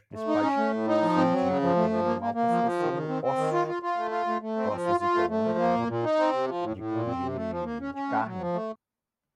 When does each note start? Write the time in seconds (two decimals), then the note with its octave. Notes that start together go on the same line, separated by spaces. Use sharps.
0.13 A3
0.28 D#4
0.42 C#4
0.57 A3
0.72 A2
0.87 D#4
1.02 F3
1.16 C4
1.31 F#3
1.46 C#3
1.61 F3
1.76 A3
1.90 F3
2.05 A#3
2.20 A#3
2.34 A#3
2.49 F3
2.64 F3
2.79 D#3
2.93 D#3
3.08 C4
3.22 C4
3.37 D#3
3.53 F4
3.67 F4
3.83 F4
3.97 A3
4.11 F4
4.26 A3
4.41 A3
4.56 C4
4.71 F3
4.85 F4
5.00 F4
5.14 A3
5.29 A3
5.45 F3
5.58 A#3
5.74 A#2
5.88 A#2
6.03 D#4
6.19 C4
6.33 C3
6.48 F3
6.62 A2
6.77 A2
6.92 A#2
7.07 C4
7.21 C3
7.35 A3
7.51 F3
7.65 A#3
7.80 C#4
7.95 C#4
8.10 A3
8.25 F#3
8.39 F3
8.53 A3